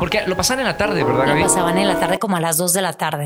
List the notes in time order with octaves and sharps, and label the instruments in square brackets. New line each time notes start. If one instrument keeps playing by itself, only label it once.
[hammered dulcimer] G#5
D3
D3 D#3 C4 F#4
E3 A#4
D4 B4 F#5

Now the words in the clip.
Porque lo pasaban en la tarde, ¿verdad, Lo Gaby? pasaban en la tarde como a las 2 de la tarde.